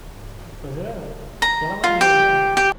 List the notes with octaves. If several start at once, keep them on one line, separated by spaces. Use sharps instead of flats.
A#5
F4
G4
G4